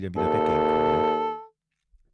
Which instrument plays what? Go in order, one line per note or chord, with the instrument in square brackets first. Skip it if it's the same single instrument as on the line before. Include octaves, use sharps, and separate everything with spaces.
[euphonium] D#2 [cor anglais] A4